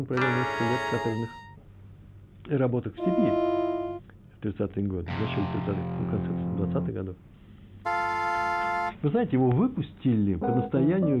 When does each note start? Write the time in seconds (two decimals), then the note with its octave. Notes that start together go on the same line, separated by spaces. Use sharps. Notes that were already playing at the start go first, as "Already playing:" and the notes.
0.17 A2 G3 C#4 D4 G#4 A#5
2.99 E4 F4 D#5
5.08 F2 C3
7.86 F4 A4 F5
10.41 G#3 C4 A#4 B4 F#5
10.77 E3
11.02 C4 D5